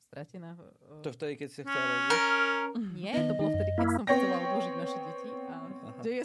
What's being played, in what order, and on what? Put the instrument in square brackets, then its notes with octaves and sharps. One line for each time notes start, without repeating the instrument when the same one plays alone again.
[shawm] C#4
[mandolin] A#4
[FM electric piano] D#3 B3 [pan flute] D#5
[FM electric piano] D#3 D#4
F#2
[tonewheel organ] A#3 E4
[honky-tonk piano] B3 C4 C#5 G5 A#6